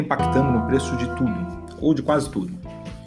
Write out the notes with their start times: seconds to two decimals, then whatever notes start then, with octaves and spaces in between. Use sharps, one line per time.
0.19 E2 B3 F4